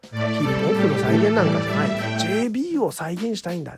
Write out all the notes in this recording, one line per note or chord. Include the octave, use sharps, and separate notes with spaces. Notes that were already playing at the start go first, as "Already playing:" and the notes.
A2 A3 D5
C3 G3 A4
A2 G3 G4
A2 E3 A3 A4
A2 E3 G3 D5
A2 G3 E5
A2 A3 G5